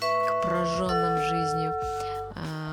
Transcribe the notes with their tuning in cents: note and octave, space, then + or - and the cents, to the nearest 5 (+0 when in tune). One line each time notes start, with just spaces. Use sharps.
B4 +0 E5 +0 C#6 +0
A4 +0 F#5 +0 E6 +40